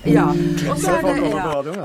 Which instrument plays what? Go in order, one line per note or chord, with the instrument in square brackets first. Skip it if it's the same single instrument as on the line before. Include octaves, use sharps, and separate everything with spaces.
[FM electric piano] D#3 F3 D4 F4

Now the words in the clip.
Ja. Og, så er det, ja.